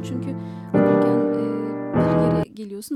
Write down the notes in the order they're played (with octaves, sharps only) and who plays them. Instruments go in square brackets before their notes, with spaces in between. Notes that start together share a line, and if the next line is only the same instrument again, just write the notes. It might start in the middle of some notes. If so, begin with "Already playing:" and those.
Already playing: [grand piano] A2 F3 A3
B2 G3 A#3 D4
E2 B2 G#3 B3 D#4